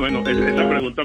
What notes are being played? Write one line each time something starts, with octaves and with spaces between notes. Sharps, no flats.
G#3 A#4
C4 F#4
G#4
G#3 A#4
C#5
F4 F5